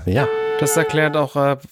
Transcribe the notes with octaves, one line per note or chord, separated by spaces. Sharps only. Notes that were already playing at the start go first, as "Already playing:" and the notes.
A4 F#5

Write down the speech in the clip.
Ja. Das erklärt auch äh,